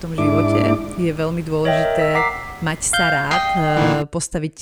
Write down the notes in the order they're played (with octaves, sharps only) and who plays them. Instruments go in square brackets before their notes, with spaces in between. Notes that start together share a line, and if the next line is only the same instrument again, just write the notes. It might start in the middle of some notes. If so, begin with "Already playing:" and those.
[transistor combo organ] G#2 D4 E4 D6
[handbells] A#4 C#5 D#5 E5 G5
A#4
E6 B6
F#5 A#5 D6 B6 C7
[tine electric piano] F5 G6
[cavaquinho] D#5 G5 [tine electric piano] C7
[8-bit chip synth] A#2 D#3 E3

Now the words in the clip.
tom živote. Je veľmi dôležité mať sa rád, e, postaviť